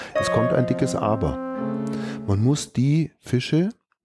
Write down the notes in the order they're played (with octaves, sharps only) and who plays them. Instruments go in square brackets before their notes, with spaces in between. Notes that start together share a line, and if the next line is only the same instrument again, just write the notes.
[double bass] F3 [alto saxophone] C#5 [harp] D#5
[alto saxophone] C4
[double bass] C#3 A3